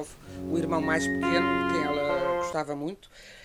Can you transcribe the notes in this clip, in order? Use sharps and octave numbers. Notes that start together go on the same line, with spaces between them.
F#2 C#3
A#6
F4 C6
F3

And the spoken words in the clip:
o, o irmão mais pequeno, de quem ela gostava muito